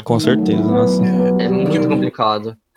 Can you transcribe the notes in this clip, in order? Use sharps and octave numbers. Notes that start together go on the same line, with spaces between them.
D#3
A3
F#3
E4
B3
F#3
F#3
B3
G3
G3
D#3
C3
G3